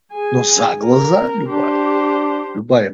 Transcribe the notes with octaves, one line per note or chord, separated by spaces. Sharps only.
G#4 G#5
A#4
D4 G4 C5